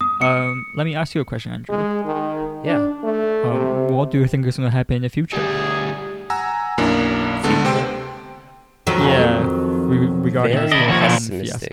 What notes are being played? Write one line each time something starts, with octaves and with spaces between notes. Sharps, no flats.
D#6
C#7
G#3
D#3
D4
A3
C3
D2 G3 G#4
F#5 G#5 A#5 E6
B1 F#2 A#3 D4 E4
D2 D3 G#3 B3 A4 A5
C3 C4 G5 C6 D7
F2 D#3 F#3
D#3 E5
D4 E4 D#5
D#2 C#3 F3 A#3 F#4 C#5
B2 E3 A3 D4 A4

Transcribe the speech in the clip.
um, let me ask you a question, Andrew. Yeah. Um, what do you think is going to happen in the future? Future? Yeah, re- regarding this whole arm pessimistic.